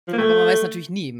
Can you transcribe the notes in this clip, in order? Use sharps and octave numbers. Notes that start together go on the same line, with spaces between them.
F3
A#3
A3